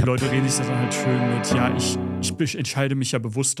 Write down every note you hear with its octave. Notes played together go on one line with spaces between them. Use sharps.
D3 G3 B3
F#2 B2